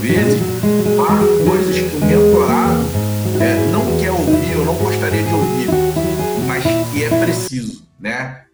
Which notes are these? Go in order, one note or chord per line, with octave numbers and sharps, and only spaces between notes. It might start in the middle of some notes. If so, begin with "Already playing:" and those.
Already playing: G#2
F#3
A#2 G#3
F#3
A#2
G#3
F#3
G#3
E2 G#3
F#3
E3
F#3
E2
E2 G#3
F#3
A#3
E2
G#2
F#3
F#4
E4
G#2
G#4
E2 F#4
F#3
D#4
E4
E2
G#2 F#4
G#2
G#4
F#3
E4
D#2 F#4
E4
F#3
G#4
D#2
F#4
A#2 E4
A#2
E4
F#3 E4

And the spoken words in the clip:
vezes falar coisas que o mentorado é, não quer ouvir ou não gostaria de ouvir, mas que é preciso, né?